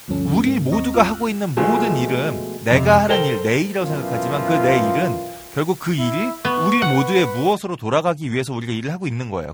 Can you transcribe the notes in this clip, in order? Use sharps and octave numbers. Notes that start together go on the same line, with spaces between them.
D2 G2 F3 C#4 A4
G#2 A#3
D#2 C4 D#5 A#5 C#6 A#6
G#1 F4 D6 E6 F6
F#6
B2 F3 G#3 A3
F2 C3
A4 A#4 C5 G5
F#2 B2 E3 F3 F4
E4
B3 C#6
F#5
B4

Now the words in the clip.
우리 모두가 하고 있는 모든 일은 내가 하는 일, 내 일이라고 생각하지만 그 내 일은 결국 그 일이 우리 모두의 무엇으로 돌아가기 위해서 우리가 일을 하고 있는 거예요.